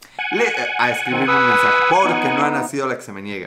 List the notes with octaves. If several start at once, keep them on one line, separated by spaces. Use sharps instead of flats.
F#5 G#5
D#3 C4
B4 D#6 E6
B3 D#4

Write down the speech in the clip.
le, a escribirme un mensaje, porque no ha nacido la que se me niegue.